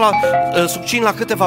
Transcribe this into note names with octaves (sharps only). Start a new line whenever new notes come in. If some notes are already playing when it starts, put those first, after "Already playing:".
G#5
C5
F5